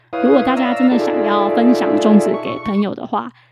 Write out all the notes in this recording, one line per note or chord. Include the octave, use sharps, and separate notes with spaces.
E4 B4 C#5 F5 D#6
D5 F5 A#5 E6
D#4 F4 G#4 A4 D5 E5
C#6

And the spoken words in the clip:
如果大家真的想要分享粽子给朋友的话，